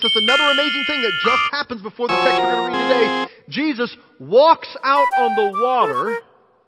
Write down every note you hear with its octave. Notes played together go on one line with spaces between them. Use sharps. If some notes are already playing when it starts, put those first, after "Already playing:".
C#7 G7
F6 A6 C7 D#7 F7
F#7
D6 D#6 F6 C7 D7
F3 F#3 G#5 C#6 D#6 E6
A#4 F5 A#5
C4 G#4
B5
G5
D6
A4
C#6
A#4